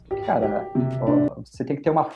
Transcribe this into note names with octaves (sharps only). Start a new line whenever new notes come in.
G4
G4
C3
D4